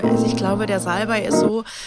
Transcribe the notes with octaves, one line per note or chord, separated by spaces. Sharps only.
A#2 A3 C4 D#4
D3 F#3 A#3 D#4